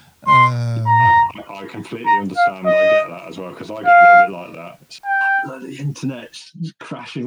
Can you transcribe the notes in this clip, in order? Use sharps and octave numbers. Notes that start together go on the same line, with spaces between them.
C6
A#5
A#5
F5
D#5
F5
G5